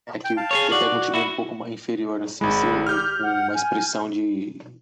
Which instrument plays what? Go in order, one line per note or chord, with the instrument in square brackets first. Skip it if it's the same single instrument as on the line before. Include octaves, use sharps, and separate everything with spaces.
[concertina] G5
F5 A5
[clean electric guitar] G#4 A4 C#5
[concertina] F#4 [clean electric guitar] D5
[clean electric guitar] E4 F#4
[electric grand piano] G#1 G#3 [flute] B5
[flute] G4 [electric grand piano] F6 G6
[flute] F#5
G#5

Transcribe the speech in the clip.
É que você pega um time um pouco mais inferior, assim, ser uma expressão de,